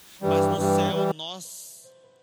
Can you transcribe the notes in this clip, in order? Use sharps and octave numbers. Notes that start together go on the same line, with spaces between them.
G2 E3 G3
G2 E3 G3
E3 G3